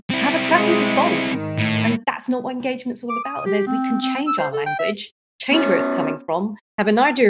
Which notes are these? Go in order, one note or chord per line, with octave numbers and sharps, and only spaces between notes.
C4 E4
G#3 C#7
G#2 D#3
A2
D6
D#6
G4
C4
C4
E6
C5
A4
G5
E5
B3 C#4 F#4 A4 C#5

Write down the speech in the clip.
have a crappy response. And that's not what engagement's all about. And then we can change our language, change where it's coming from, have an idea